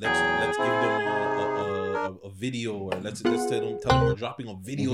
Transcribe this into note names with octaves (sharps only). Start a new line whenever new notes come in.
E2 F#3 G#4 G5
C4 E4
C3 D#4
D4 A#4
B3 F4 G#4 F#5
D2 C3 C4 F#6
A#4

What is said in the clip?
Let's let's give them a a, a, a video or let's let's tell them tell them we're dropping a video